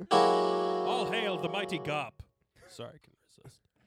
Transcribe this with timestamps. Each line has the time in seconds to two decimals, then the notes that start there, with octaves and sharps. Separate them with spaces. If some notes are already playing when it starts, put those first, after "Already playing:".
0.11 F#3 G#3 A#3 E4 F#4 G4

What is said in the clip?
All hail the mighty Gop. Sorry, I can resist.